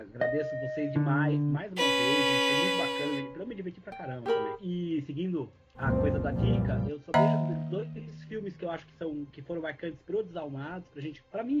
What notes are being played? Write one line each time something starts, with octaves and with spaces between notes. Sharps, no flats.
D#5
D3
C#4 B4
G5
G4 G#4 A#4 B5
F#1 C#2 A#2 F3 C4
C2 F#2 A#2 E3 F3 G3
D#3 A#3 D#5 E5 A#5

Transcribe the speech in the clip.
Agradeço vocês demais, mais uma vez. Foi muito bacana, eu me diverti pra caramba também. E seguindo a coisa da dica, eu só deixo dois filmes que eu acho que são que foram marcantes pro Desalmados, pra gente, pra minha